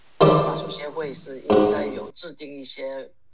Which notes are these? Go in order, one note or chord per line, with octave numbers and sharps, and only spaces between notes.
D#3 F3 G3 E4 C5 D5
G#2 F#4